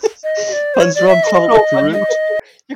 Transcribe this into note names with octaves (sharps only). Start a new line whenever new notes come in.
D#5
D5
C5
C#5
D5
E5
D#5
D#5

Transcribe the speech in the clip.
Panzram travelled to Peru. you, couldn't, you